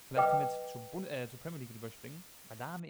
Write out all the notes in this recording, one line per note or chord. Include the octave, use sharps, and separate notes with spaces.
B4 D#5 G5 D6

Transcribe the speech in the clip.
Vielleicht können wir jetzt zur, Bund äh, zur Premier League rüberspringen, weil da haben wir